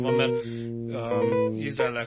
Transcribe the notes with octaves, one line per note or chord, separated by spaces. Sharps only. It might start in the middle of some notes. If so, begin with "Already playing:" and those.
Already playing: B2
A#4
A#2
A2 B4
A#4
B4
A#4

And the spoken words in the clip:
van, mert um, Izraellel